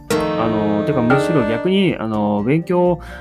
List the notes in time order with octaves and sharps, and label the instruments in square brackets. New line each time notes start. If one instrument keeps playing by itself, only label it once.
[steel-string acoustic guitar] F2 D#3 A3 [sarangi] D#4 [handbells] A#4
[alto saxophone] D4 [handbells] G#4 G5 F6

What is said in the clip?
あの、てかむしろ逆に、あの、勉強